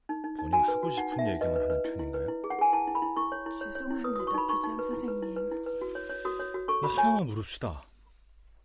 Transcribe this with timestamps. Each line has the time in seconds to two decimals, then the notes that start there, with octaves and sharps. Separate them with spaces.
0.09 D#4
0.24 D#4
0.38 D#4
0.53 F#4 G#5
0.68 B4
0.83 F#4
0.97 D#4 F#5
1.12 D#4
1.19 E5
1.26 D#4
1.41 B4 D#5
1.56 B4
1.70 B4
1.85 E4
1.99 E4
2.14 B4
2.28 E4
2.44 G#4
2.50 F#5
2.59 G#4 G#5
2.73 E4 A5
2.88 E4
2.95 B5
3.02 E4
3.16 E4 C#6
3.32 C#5
3.46 E4
3.61 C#5
3.75 C#5
3.91 E4
4.04 B4 D#6
4.16 F#4 D#6
4.27 C#6
4.34 D#4 B5
4.49 D#4 C#6
4.64 D#4
4.79 B4
4.93 E4
5.08 B4
5.22 E4
5.36 B4
5.52 E4
5.66 B4
5.81 F#4
5.95 C#5
6.10 C#5
6.25 F#4 D#6
6.39 C#5
6.54 F#4
6.68 A4 C#6
6.83 F#4 B5
6.98 C#5 G#5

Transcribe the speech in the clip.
본인 하고 싶은 얘기만 하는 편인가요? 죄송합니다, 교장 선생님. 나 하나만 물읍시다.